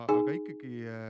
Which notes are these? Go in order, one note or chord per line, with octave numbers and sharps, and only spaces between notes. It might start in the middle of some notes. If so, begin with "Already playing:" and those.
D#4 G#4 G#5